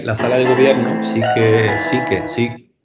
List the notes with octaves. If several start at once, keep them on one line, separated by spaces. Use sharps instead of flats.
F2 D#3 F3 A#3 G#4 A#4
D3 G3 F4 G#4 A4
E3 A3 B3 C4
D#5 F5 F#5
B2 F3 G3
D#3 E4 F4 B4 G#5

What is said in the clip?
La sala de gobierno sí que, sí que, sí